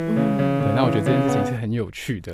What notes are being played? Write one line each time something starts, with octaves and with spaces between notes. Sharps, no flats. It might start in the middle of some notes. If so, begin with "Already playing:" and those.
Already playing: E3
C#3
C#3
C#3
E3
C#3
B3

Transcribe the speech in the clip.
嗯对，那我觉得这件事情是很有趣的。